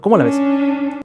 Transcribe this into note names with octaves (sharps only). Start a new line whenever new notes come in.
C#4 D4